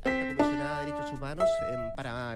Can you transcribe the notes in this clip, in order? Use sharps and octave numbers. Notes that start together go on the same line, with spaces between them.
C4 B6
D4
E5